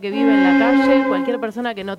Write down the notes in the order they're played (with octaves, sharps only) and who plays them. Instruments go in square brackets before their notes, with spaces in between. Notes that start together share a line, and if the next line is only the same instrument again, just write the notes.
[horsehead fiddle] C#4 C5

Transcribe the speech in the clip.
que vive en la calle, cualquier persona que no